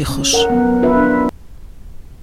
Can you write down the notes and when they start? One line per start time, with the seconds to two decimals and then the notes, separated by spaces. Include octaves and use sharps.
0.09 C#4
0.33 A#4 F#5
0.50 F#3 B3
0.82 D4 F4 B4 E5
0.97 D4